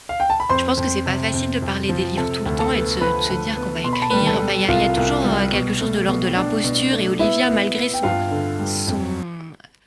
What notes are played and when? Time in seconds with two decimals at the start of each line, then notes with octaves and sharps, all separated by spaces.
0.09 F5
0.20 G5
0.30 A5
0.40 B5
0.50 F2 C5 C6
0.77 F2
1.06 C3
1.34 F2
1.62 F2
1.89 F3
2.17 C3 A4 A5
2.46 D2
2.59 A4 A5
2.74 B3
3.01 F3 B4 B5
3.29 D2
3.57 B3
3.84 B2 C6
3.93 B5
4.02 A5
4.10 B4 B5
4.13 G3
4.27 A4 A5
4.41 G3
4.68 C2 F4 F5
4.97 C2
5.24 G3
5.53 B2
5.81 A3
6.08 B2
6.37 D4
6.64 B2
6.92 A3
7.19 B3 E4 E5
7.48 B3
7.76 B3
7.94 G5
8.03 G2 F4 F5
8.31 D3
8.59 G3
8.87 F2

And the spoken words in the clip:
je pense que c'est pas facile de parler des livres tout le temps et de se, dire qu'on va écrire. Enfin, il y, a toujours euh, quelque chose de l'ordre de l'imposture. Et Olivia, malgré son, son